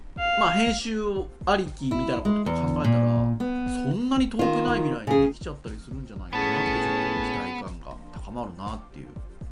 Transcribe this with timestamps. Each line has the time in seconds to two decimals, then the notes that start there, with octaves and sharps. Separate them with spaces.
0.19 F5
1.91 E4
2.25 G#3
2.46 E2
2.84 A#2
3.40 B3
4.39 D#3 F4
5.07 C#3 G#4
6.33 A2 B3 C#4 G#4 A5